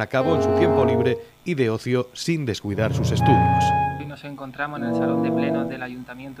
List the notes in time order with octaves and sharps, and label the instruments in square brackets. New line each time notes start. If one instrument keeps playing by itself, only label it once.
[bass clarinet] F#2 [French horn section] A#3 [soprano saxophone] C4 [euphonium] G#4
[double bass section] F2 A#2 C#3
[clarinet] G#5
[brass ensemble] A#2 E3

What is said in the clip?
a cabo en su tiempo libre y de ocio sin descuidar sus estudios. Hoy nos encontramos en el Salón de Plenos del Ayuntamiento